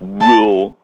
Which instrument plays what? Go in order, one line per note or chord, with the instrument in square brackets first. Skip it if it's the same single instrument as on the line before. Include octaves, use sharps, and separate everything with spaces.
[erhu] A5